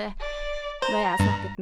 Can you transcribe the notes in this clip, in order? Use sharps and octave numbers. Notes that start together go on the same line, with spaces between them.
D5
C5 A#5
G2